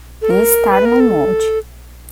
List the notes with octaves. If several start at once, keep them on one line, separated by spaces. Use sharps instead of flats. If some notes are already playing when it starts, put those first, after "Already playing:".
A4
A#4
B4
A#4
A4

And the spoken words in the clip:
e estar no molde.